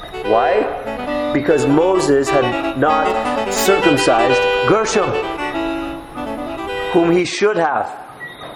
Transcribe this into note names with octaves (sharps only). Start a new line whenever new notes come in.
F#4 A4
G4 B4
A3 C#4
G3 B3
B3 D4
F#4 A4
F#4 A4
E4 G4
D4 F#4
E4 G4
E4 G4
D4 F#4
C#4 E4
C#4 E4
A3 C#4
F#3 A3
A3 C#4
B3 D4
A3 C#4
G3 B3
A3 C#4
F#4 A4
G4 B4
G4 B4
E4 G4
E4 G4
G4 B4
F#4 A4
F#4 A4
F#4 A4
E4 G4
D4 F#4
C#4 E4
B3 D4
A3 C#4
B3 D4
C#4 E4
E4 G4
G4 B4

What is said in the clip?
Why? Because Moses had not circumcised Gershom, whom he should have.